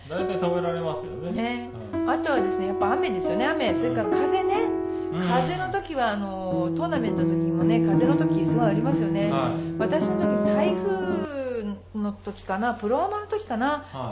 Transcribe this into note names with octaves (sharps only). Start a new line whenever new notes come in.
F#4
E4
F#4
F#4
D#4
E4
G#4
F#4
E4
E3
E3
F#3
E3
E3
D#3
E3
D#3
E3
F#3
G#3
G#3
G#3
F#3
F#3
G#3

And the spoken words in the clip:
大体止められますよね。ねはいあとはですね、やっぱ雨ですよね、雨。それから風ね。うん風の時は、あの、トーナメントの時もね、風の時すごいありますよね。はい。私の時に台風の時かな、プロアマの時かな、はい。